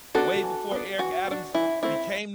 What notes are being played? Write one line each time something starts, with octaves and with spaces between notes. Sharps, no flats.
B3 D4 F#4 A4
E3
B3 D4
E3 F#4
B3
D4
E3 E4
A3 C4 E4